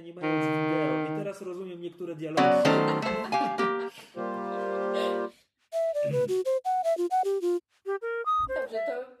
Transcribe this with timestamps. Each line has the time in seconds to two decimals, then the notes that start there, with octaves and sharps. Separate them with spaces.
0.23 D#3
2.37 F#3 B3 C#4 F#4 D5 F#5
2.65 D#3 F#3 A3 C#4 A4 C5
3.02 A3 C5
3.32 G4 F5 G#5
3.58 A#3 G4
4.16 G3 A#3 F4 G4 C5
5.73 E5
5.94 D5
6.12 B4
6.28 F#4
6.45 C5
6.65 F#5
6.84 E5
6.98 F4
7.11 F#5
7.24 G4
7.42 F4
7.86 G4
8.02 A#4
8.26 D#6
8.49 C5
8.73 E5